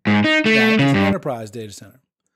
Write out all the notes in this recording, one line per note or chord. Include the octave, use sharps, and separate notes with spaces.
G#2
D#4
A3
C#3
G2